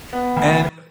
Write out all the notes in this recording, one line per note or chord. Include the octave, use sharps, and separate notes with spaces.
B3
D2